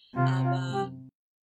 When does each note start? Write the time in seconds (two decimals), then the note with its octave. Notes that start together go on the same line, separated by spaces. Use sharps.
0.17 C3 F4
0.45 F4
0.74 G4